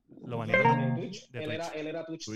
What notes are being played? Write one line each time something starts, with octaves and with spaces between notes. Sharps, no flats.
C5
C3 D#3 A#3 A#4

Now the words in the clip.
Lo banearon de Twitch, de él, Twitch. Era, él era Twitch, Twitch.